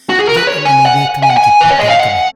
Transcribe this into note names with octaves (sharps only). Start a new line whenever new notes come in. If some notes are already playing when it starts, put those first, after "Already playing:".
F#4
G#4
A#4
B4
C#5
G#5
F#5
G#5
F#5
G#5
B4
C#5
D#5
F5
F#5